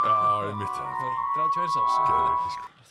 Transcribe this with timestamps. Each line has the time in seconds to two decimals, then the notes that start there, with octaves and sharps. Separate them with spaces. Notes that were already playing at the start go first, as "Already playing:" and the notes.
Already playing: C6 D6
0.53 B3 D4 F#4 B5 C#6
0.85 A#5 C6
1.17 B5 C#6
1.49 B5 C#6
1.81 A3 C4 D#4 F#4